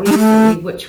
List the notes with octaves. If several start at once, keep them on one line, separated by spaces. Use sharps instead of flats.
G#3
D#4
A3